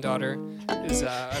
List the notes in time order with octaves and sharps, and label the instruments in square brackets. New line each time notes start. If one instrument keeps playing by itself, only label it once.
[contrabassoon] D#3 [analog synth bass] G#3
[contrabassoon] F1 [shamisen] E4 G4 A4
[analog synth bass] G#1 [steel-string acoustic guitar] B3 D4